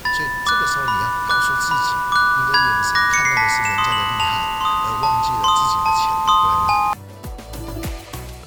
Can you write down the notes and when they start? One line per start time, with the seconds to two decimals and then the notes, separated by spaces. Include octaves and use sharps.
0.05 B5 A6
0.47 D6 F#6
0.88 B5
1.30 D6 F#6
1.71 B5
2.12 D6 F#6
2.54 B5 G#6
2.95 D6 F#6 A#6
3.14 C#7
3.25 C7
3.37 A5 B6
3.65 E7
3.78 C6 D#6
3.92 F#7
4.20 A5 F7
4.61 C6 D#6
5.03 A5
5.44 C6 D#6
5.86 A5
6.28 C6 D#6
6.69 G#5